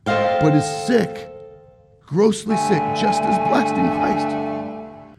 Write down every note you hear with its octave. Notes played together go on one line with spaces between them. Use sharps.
A4 C5 D#5 F5 G5
G2 D3 A3 G#5